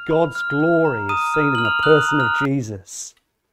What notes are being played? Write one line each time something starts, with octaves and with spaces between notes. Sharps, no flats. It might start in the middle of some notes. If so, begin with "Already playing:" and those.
Already playing: F6 F7
B5
F6
F6
A#5
A#5 D#6 D#7
F6
F6 F#7
F6 F7
D#6 F#6 F#7
A#5
F6 F7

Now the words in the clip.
God's glory is seen in the person of Jesus.